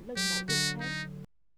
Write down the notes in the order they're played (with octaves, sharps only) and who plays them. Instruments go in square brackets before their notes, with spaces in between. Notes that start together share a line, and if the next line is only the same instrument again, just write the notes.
[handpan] F#3 [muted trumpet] G4
[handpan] D3 [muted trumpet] F#4
[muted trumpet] D#4